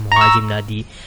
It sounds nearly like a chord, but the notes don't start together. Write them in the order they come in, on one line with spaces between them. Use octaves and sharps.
A#5 C#6 E6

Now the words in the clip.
مهاجم نادي